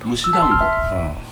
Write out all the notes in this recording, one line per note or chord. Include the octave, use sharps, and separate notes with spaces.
E6
A5
C6
F6
E5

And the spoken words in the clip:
蒸し団子。あ